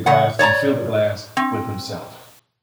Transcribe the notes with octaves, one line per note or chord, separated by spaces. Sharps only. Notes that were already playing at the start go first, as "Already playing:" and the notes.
C#3 E3 F#5
C#5 D5 A5 A#5
C4